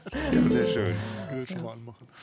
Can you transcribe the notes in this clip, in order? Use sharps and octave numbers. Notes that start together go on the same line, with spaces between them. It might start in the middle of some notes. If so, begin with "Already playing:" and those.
C2 D3
D#3 E3 G#3 B3 C#4 D#4
A4 C5
G#2
B1
E5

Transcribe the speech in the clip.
Ja, sehr schön. Grill schon mal anmachen.